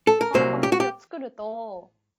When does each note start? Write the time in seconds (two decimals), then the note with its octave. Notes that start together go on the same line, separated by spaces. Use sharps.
0.07 A4
0.21 A#4
0.34 C2 C3 F#3 A#3 C5
0.63 G4
0.72 F#4
0.80 G4